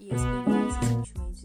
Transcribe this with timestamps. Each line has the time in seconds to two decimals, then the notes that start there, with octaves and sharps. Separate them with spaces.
0.11 B2 B3
0.46 G#3 B3 C#4 E4
0.82 A#2